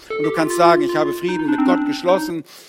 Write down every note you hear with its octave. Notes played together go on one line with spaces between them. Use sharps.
A4
G4
F4
F4
F4
D#4
D#4
D4
C4
D4
D#4